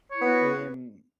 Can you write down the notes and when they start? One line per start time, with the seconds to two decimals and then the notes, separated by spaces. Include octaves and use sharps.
0.11 C#5
0.16 E4
0.21 B3
0.26 F#4